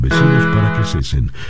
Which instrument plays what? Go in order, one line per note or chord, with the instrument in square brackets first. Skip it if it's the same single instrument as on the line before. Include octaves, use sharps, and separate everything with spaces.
[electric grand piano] E3 G#3 F#6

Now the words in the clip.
vecinos para que cesen